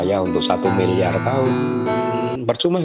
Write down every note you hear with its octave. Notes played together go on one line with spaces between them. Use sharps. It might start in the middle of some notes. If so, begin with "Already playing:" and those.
Already playing: D3
B3
A2
E3
B2
A3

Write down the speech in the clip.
ya untuk satu miliar tahun? Percuma